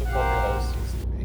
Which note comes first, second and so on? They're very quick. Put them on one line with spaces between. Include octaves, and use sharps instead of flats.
F#5 F5 G4 C5 A#4